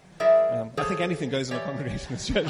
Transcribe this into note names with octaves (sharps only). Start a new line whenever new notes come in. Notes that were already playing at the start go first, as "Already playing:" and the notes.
F#3 E4 G#4 A#4 D5 E5
E3 F3 G#4 A4 C5 C#5
E3 G4 C#5 D5